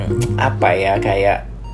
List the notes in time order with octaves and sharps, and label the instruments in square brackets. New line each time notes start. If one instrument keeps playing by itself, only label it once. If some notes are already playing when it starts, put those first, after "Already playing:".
[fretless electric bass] G#2
B2
G#2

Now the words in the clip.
apa ya kayak